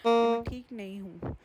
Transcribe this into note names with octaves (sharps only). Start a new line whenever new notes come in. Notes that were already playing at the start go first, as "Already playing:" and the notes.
A#3